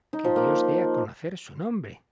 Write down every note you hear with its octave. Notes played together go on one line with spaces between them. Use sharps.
D#4
F3
A#3